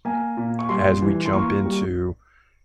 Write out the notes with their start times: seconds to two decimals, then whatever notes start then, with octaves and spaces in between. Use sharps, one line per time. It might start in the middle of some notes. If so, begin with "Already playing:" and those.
0.05 A#3 G#5
0.37 A#2
0.59 C#6
0.69 G3 C6
1.02 E3
1.26 C6
1.33 A#3 C#6
1.66 G3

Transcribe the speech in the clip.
As we jump into